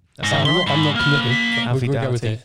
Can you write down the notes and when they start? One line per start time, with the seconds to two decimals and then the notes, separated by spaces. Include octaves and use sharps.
0.24 G#2 A#6
0.46 C6 B6
0.67 G#2 B5
0.96 A#3 B5 F6
1.30 B6